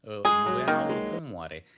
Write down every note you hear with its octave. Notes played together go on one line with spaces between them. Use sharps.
G#3 G#4
F#3
D#3 A#3
G#3